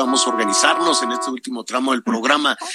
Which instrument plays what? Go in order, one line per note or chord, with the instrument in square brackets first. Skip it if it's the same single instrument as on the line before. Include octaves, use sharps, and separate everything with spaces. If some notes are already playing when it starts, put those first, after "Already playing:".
[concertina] E4 F#4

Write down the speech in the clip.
Vamos a organizarnos en este último tramo del programa.